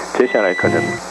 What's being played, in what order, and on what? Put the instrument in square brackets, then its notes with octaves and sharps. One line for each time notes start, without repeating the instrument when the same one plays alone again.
[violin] B6
[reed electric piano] G#2 C3 F4